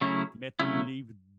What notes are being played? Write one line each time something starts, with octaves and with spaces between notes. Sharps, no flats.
C#3 F#3 A3 C#4 E4
C#3 F#3 A3 C#4 E4